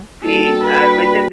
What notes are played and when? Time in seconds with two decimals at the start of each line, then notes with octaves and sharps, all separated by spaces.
0.23 G3 A#3 D4 F#4 A4
0.63 B4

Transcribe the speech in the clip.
¿eh? Sí, a veces...